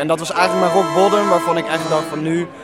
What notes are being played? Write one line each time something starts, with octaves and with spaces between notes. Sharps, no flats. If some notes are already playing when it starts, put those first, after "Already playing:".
E4 A4 E5 C6
D#3 E3 E4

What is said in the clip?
En dat was eigenlijk mijn rock bottom, waarvan ik echt dacht van nu